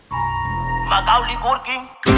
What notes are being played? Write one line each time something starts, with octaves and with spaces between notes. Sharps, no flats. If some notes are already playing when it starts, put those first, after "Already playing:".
B1 F#2 G#5 A#5 B5 C#6
E1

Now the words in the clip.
Macaulay Culkin,